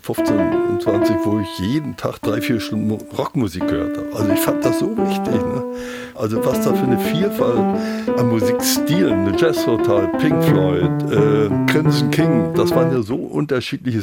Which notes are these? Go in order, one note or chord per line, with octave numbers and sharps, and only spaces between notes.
E4
D4
E4
F4
E4
F4
E4
D4
D4
D4
E4
D4
E4
G3
A3
B3
B3
A3
G3
G3
A3
A3
B3
G3
A3
B3
B3
C4
D4
D4
E4
F4
E4
F4
E4
C4
E3
D3
D3
D3
C3
D3
E3
F3
E3